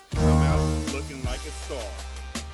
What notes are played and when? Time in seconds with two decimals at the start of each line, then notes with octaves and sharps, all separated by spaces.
0.15 D#2 D#3